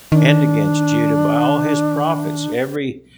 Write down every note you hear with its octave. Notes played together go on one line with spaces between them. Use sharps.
D#3 D4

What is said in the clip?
and against Judah by all his prophets, every